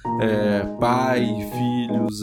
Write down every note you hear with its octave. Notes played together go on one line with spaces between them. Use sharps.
A#2 A#5
G#3 D#4
A#2
G#3 D#4
B2 G#5
G#3 B3 D#4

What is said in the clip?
é, pai, filhos.